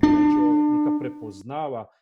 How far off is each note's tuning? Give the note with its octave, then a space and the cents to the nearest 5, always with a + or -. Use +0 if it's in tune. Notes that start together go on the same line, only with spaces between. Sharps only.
D4 +30